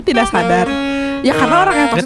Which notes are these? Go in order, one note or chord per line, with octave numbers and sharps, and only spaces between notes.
G4
A#3
C#4
D#3
A#3